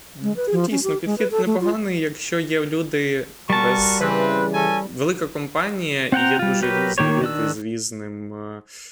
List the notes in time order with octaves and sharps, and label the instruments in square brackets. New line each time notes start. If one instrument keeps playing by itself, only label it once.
[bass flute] G#3
B4
F3
C#4
G4
G#3
B4
A4
A3
F4
[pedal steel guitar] G3 A5 [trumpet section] F#4 A#4 C#6
[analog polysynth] C#3 E3 [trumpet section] C4 B4
[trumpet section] C#4 A4 G#5
[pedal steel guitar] C4 F#5 G5 A#5
G3 F4
F#3 G4 A#4 B4
D#3 A#3 G4 C#5
D#3 D4 E6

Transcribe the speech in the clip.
Ну, дійсно, підхід непоганий, якщо є люди без. Велика компанія, і є дуже різні люди з різним е,